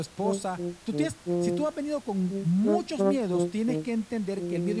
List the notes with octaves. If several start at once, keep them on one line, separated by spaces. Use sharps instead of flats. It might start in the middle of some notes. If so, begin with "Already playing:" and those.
G3
F3
D3
F3
G3
G#3
G3
F3
D#3
F3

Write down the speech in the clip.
esposa, tú tienes, si tú has venido con muchos miedos, tienes que entender que el miedo